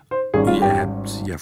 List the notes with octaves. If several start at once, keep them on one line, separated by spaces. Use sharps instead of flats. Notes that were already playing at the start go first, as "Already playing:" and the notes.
C5
G#1 G#2 G3 C#4 G#4
F4
G4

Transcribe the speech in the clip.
Jij, hebt,